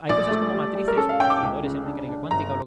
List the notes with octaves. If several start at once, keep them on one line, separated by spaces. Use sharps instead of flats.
A#1 D5
A3
G3
G3
A#4
C#4 A4
F5
C#4 G5
D6
C#2
C#3
D4
D4
G1 A#5